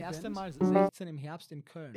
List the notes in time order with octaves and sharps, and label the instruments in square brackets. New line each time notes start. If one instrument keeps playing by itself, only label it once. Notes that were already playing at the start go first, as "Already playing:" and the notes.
[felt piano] F#3 D4
[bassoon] G3